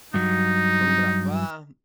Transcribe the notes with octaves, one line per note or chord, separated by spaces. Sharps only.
G2 F#3 D#4